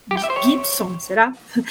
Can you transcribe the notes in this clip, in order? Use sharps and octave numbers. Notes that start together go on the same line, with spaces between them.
G4
G5
E5
C5
C#5